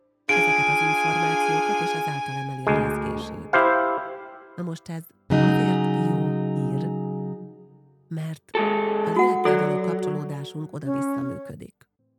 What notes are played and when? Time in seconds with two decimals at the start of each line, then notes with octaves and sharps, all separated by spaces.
0.29 D4 F4 G#4 G#5 D7
2.67 D2 G#3
3.53 E4 G4 C5 F5
5.30 C#3 F#3 D#4
8.55 G#3 G4 A4
9.17 F#4 F#5
9.45 F#3 A4 D5
10.85 C#4